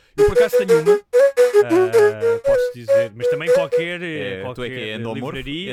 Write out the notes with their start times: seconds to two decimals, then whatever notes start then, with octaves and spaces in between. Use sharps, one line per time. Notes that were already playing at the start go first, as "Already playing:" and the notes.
0.18 G#4
0.35 B4
0.53 B4
0.69 A#4
0.86 G#4
1.14 B4
1.20 C#5
1.37 B4
1.54 G#4
1.70 E4
1.76 F#4
1.93 A#4
1.99 G#4
2.21 A#4
2.45 C#5
2.55 B4
2.88 C#5
3.22 B4
3.47 B4
3.55 C#5
3.72 B4